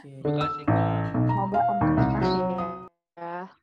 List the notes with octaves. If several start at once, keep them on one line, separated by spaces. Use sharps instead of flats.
D3
E6
A1
B1
A#5
F5
D#2
C2
F#3
D#6